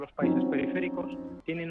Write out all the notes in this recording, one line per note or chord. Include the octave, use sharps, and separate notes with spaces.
F3 F#3 C4 C#4 D#4